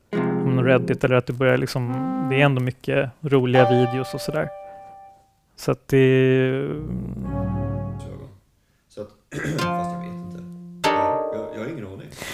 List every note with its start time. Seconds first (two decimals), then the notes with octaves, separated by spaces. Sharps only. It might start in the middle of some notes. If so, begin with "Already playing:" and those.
0.13 C3 F3 G#3
1.86 C4
3.55 D5 G5
6.73 B1
7.24 B1 G#2 C#3 F#3 A3 C#4
9.58 F3 F4
10.84 D4 D#4 G4 A4 A#4 C#5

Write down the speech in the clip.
om Reddit eller att det börjar liksom, det är ändå mycket roliga videos och sådär. Så att det, Så att, fast jag vet inte. Nej, jag, jag har ingen aning.